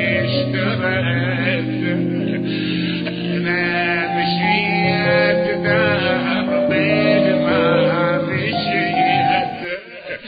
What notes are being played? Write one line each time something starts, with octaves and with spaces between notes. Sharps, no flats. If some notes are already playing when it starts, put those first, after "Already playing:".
Already playing: B2 G#3 C#4 D5 D#5
B2 C#5
C#4 C#5
G#3
B2
B2
C4
G#3
D#4
F3
C4
G#3
D#4
F3
D4
A#3
F3
F3
D4 F5
A#3
F3 G5
F3
G#3 G#5
F3 G5
C#3 C#5
C#3 C5
G#3 C5
F3
C#3 C5
C#3
C5
B3 C#5
G3
D4 D5
D#3
B3 D#5
C#5
G3 D5
D4 C#5
D#3 B4
G#3 C5
C#5
E3 C5
C#4 C#5
C#3
G#3 F5
E3
C#4 F#5
G5
C#3
F#5
A#3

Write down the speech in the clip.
اشتريت أنا مشيت دربي ما مشيت.